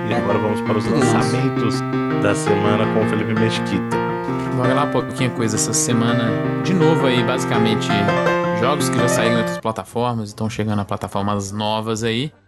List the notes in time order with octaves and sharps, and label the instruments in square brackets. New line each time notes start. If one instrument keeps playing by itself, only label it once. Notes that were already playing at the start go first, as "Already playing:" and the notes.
Already playing: [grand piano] F3
A#2 D5
A#2 A#4
A#2
A#2
A#2
D#3 G4
C3
C3
C3
C3
C3
D#3
D#3
F3 G#4
A#2
F3
A#2
A#2
F3
A#2
A#2
F3 A#4
F3
C3
F3
C3 D5
C3
C3
F3
C3
D#3
D#3
C3
C3 D5
D#3
C3
D#3
C3 A#4
F3
F3
C3
F3 G#4
C3
F3 F4
F3 C5
D5
F3 C5
F3
F3
C3
F3 D5
D#5
F3
D5
F3